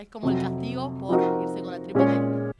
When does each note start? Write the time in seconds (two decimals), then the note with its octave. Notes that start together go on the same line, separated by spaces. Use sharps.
0.23 F2 C3 F#3
1.09 F3 C4 D#4 F#4 A#4
1.95 A#2 G#3 C#4 G#4 C#5